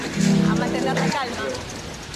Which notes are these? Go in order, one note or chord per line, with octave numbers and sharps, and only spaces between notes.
E3 G3 A#3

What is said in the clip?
a mantener la calma.